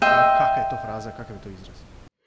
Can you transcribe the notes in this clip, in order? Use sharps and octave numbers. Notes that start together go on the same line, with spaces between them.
D#5 E5 G5 C6